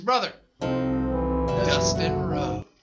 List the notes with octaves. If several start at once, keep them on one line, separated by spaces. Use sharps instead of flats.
C2 F3 C4 D#4 A4
E3
F#1 B1 C#3 G3 F#4 E5
D3 F#4
G#2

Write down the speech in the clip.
brother, Dustin, Rhodes.